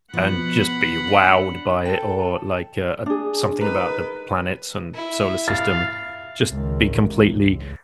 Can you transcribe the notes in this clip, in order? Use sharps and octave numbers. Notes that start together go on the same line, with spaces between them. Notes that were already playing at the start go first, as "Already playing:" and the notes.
B2 F3 B3 F#5 B5
D4
A4 G5
D4 G#4
D#3 G#3 A#4 B4
E4
F5 A6
C#2 D#3
A1
C#2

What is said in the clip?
and just be wowed by it, or like uh, something about the planets and solar system, just be completely